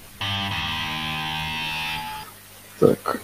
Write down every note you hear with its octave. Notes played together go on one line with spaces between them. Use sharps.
G2
D#2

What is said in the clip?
Так.